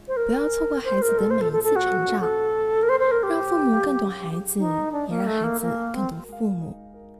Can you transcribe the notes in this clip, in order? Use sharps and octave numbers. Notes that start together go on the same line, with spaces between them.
C5
A#4
C5
A#4
A4
C5
A4
A4
A4
F#4
A4
A#4
C5
C5
A#4
G4
D#4
D4
A#3
A3
A#3
A#3
C4